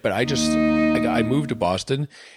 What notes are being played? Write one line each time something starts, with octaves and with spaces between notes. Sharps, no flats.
D#2 D#4